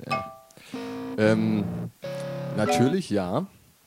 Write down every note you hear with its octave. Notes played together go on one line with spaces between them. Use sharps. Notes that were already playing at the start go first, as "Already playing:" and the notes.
E5 G5 D6
C4 A#4
A#2 D#3 F3
C#3 F3 C#5
B3 G#4 D5 F#5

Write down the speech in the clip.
Ja. Ähm, natürlich ja.